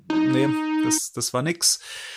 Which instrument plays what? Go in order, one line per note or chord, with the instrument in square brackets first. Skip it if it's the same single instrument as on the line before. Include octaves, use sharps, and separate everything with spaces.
[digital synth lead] D#4